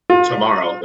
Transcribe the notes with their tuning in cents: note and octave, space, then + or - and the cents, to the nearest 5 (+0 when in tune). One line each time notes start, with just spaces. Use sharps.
F4 +35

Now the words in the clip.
tomorrow, it